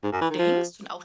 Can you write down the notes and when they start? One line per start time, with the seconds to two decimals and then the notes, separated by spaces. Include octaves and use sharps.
0.04 G#2
0.12 F#2
0.21 E3
0.30 D#3
0.39 F3